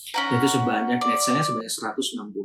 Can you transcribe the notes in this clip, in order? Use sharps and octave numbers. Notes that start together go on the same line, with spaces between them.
C#4 F#5 A#5
D5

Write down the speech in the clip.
yaitu sebanyak net sale-nya sebanyak 160